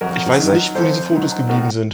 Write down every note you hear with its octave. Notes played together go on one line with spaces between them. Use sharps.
F2 F#4 A#4
D#3 F#3
F2 A4 C5
D#3 F#3
A2 F#4 A#4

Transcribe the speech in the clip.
Ich Ist weiß weg. nicht, wo diese Fotos geblieben sind.